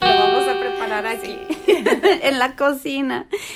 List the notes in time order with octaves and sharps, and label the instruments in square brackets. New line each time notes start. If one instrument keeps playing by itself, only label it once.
[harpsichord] F#4 G4